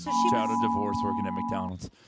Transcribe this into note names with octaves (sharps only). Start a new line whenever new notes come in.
F#3 A#3 C#4 G#5 B5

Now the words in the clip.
so she Child was- of divorce working at McDonald's.